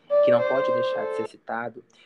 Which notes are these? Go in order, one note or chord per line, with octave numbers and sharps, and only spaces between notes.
D5
C5
A4